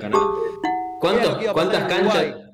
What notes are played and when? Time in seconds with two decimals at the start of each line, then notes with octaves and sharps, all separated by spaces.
0.13 G4 G#4 A5 D#6
0.64 E4 F#5